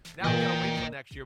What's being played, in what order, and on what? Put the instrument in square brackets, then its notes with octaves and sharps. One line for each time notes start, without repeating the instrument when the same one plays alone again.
[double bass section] A#2 [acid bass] E3 [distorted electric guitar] D#5 G5